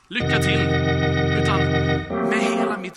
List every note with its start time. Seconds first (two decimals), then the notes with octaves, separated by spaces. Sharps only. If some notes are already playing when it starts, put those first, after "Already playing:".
0.20 F2 C3 D#3 D#5 F#5 A#6
2.10 F#3 A3 A#3 C4 G4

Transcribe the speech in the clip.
lycka till. Utan med hela mitt